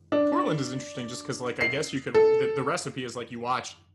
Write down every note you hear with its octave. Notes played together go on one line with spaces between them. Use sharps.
D4
C7
A4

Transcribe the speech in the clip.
Portland is interesting just because, like, I guess you could. The, the recipe is like you watch.